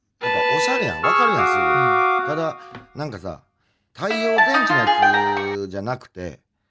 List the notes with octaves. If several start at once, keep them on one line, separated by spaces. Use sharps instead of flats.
B4 A5
G#4 C#6 E6 F6
F#4 F5 D6 D#6
E4
A5
D#4
F4
G#4
G5
A#5
C#6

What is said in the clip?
やっぱおしゃれやん。わかるやんすぐ、うん。ただなんかさ太陽電池のやつじゃなくて